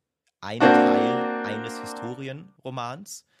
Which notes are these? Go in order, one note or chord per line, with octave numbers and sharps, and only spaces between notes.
A#3 C4 D4 F#4